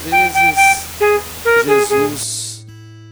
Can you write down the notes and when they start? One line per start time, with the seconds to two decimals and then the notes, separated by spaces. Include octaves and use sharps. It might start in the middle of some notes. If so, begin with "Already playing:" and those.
0.12 G5
0.34 G5
0.57 G5
1.01 G#4
1.45 A#4
1.68 G#4
1.90 G#4